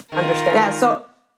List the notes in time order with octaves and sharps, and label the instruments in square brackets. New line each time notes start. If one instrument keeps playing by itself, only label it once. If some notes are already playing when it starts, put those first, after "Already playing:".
[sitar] D#3 [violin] F4 A#4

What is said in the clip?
understand? Yeah. So